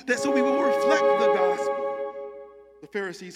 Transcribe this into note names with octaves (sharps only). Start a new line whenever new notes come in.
G#4 C#5